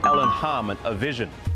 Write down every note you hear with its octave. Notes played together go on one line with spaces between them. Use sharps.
D6
C6
C#6